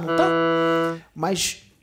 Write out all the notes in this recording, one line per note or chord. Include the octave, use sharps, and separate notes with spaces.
E3